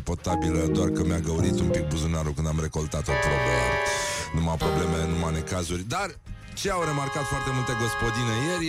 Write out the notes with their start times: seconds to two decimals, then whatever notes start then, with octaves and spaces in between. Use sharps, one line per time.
0.30 D#3 G#5
0.68 G#3 F#4
1.38 A#1 F3 G3
1.70 C5
3.09 A3 G4 G#4 C#5 D5 B5
4.61 D#3 G3
6.81 G#4 C#5 C6 D#6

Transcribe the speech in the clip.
potabilă Doar că mi-a găurit un pic buzunarul Când am recoltat o probă Numai probleme, numai necazuri Dar ce au remarcat foarte multe gospodine ieri